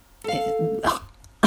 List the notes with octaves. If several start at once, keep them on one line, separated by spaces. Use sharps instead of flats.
A4 F5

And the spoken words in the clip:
Eh,